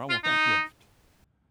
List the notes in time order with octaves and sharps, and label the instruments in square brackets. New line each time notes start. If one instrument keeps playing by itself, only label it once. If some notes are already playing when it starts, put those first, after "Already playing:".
[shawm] F4
D#4